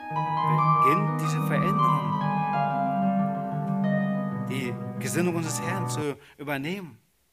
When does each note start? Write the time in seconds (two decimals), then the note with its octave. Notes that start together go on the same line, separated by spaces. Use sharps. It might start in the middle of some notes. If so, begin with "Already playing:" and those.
Already playing: B3 D#4 G#5
0.10 D#3
0.16 B5
0.26 D#3
0.37 C6
0.43 D#3
0.58 D#3 D6
0.75 D#3
0.91 D#4
1.07 B3
1.23 C4 D#6
1.40 G3
1.55 D3 D6
1.72 G3
1.79 C6
1.88 C4 B5
2.04 D3
2.12 B5
2.20 D3 G#5
2.37 G3
2.53 G3 F5
2.70 C4
2.86 G3
3.02 G3
3.19 D3
3.35 C4
3.51 D3
3.67 G3
3.83 B3 D#5
4.00 G#3
4.15 B3
4.31 B2
4.48 B3
4.64 B2
4.81 B2
4.97 G#3
5.13 G#3
5.30 B2
5.46 D4
5.62 B2
5.78 B3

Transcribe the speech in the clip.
beginnt diese Veränderung, die Gesinnung unseres Herrn zu übernehmen.